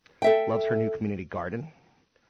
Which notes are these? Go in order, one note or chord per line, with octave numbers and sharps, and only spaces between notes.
A4 E5 G5